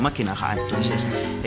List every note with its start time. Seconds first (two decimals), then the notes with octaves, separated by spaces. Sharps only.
0.55 F#4 B4 C6
0.73 A3 G4 C5 C#6
0.91 C#5 G#5 C6 A6 B6
1.11 E4 F#4 G#4 C#5
1.24 B3 A5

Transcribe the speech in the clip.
máquina. Ajá, entonces Mm.